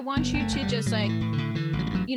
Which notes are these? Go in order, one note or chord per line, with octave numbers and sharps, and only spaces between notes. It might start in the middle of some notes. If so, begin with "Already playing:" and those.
F#1 B3
F#1
A3
F#1
G3
C#3
A2 F#3
A2
E3
A2
D3
A2
D3 E3
A1
F#3
G3
G2 F#3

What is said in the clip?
want you to just like, you